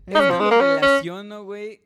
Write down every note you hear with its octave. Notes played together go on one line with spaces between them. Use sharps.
D#4
C#4
F3
G#3
A#3
C#4
C#4